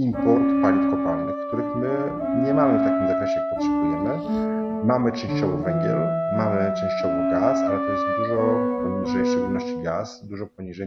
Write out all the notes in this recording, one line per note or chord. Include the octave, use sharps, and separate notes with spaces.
C#4 D5
D4
D4
C#4 E5
D4 D5
A3
C#5
D3 C#5
E3 E5
F#3
C#4
D5
B3 C#5
B3 B4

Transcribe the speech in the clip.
import paliw kopalnych, których my nie mamy w takim zakresie, jak potrzebujemy. Mamy częściowo węgiel, mamy częściowo gaz, ale to jest dużo poniżej, w szczególności gaz, dużo poniżej